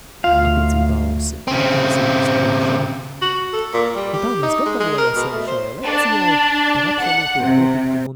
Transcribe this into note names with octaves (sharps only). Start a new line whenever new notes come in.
D2 F4 F5
C#3 C4
F#4
A4
A#2
G3
G4
D#4
G#3
G#3
A#4
B2
A3
C5
D4
F#5
C3